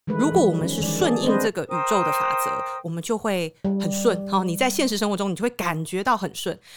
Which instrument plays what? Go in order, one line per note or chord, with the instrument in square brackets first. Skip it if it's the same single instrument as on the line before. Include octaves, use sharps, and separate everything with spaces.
[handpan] D#3 E3 G#3 A3 B4
F3 G3
D#3 C#4
D#3 E3 G#3 D5
G#4 A4 D5
G#3 C4 D4 B4 C5 D#5
[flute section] A#4 C5 G5 D#6
[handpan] G3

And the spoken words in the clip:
如果我们是顺应这个宇宙的法则，我们就会很顺。好，你在现实生活中，你就会感觉到很顺。